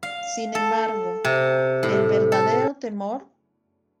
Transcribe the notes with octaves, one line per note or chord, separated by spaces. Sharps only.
F5
A4
C3
A2
A4